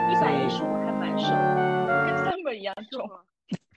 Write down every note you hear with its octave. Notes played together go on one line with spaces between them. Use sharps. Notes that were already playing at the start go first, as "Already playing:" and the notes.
Already playing: A2 F3 A#3 D4 A5
G5
D#3 G#3 C4 D#4
D3 F#3 A3 D4 G5
F#5
F#2 D3 F#3 A#3 F5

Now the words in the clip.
一百一十五还蛮瘦的，跟 Summer 一样重。